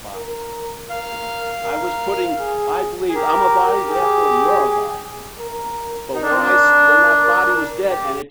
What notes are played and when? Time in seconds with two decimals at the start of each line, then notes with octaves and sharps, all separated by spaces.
0.15 A#4
0.90 A#4 F5
1.65 A#4
2.40 G#4
3.09 G#4
3.15 G4 A#4
3.89 G4 G#4
5.39 A#4
6.14 D#4 A#4
6.22 D4
6.31 C4
6.40 D4
7.89 G4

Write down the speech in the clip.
body. Yeah? I was putting, I believe I'm a body, therefore you're a body. Yeah? But when I when that body was dead and it